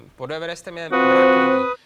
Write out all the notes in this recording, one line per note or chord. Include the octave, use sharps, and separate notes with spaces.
F3 C4 F#4 B4 D#6